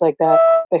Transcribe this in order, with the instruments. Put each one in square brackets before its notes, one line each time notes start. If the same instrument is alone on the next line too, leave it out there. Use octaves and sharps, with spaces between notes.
[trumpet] E5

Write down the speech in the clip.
like that. But